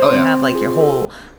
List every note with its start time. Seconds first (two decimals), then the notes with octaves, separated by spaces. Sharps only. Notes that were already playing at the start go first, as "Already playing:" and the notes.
Already playing: C5
0.11 C4
0.51 F4 G#4
0.80 A4